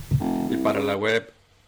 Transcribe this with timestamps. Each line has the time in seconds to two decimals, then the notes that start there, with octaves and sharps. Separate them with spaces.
0.19 F1
0.48 C2
0.75 C#3